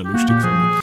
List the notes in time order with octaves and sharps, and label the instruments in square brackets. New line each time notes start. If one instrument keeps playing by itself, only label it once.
[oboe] G4
[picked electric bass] A#3 [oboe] F#4
[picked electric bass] A#2 [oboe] G4
[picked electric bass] F3 [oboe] G#4